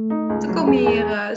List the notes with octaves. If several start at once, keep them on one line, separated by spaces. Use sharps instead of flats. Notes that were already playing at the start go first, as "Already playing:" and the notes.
Already playing: A3
D#4
C#2
F#3
E2 G#4
E2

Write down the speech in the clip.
te kalmeren.